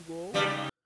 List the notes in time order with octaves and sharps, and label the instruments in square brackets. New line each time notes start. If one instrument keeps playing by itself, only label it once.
[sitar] G2 G3 [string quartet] C#3 G#3 D#4 G4